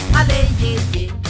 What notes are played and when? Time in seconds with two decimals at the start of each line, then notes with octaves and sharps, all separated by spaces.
0.10 B2
0.26 C3
0.42 C3
0.59 B2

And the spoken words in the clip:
allez, yeah, yeah,